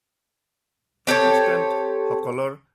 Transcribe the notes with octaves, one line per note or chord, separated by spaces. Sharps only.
C4 G4 A4 C#5